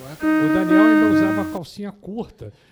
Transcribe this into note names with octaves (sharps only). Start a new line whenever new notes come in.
D#4
D#4
D#4